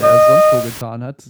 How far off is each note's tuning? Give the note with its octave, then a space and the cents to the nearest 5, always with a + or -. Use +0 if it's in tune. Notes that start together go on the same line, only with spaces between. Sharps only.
D#5 -15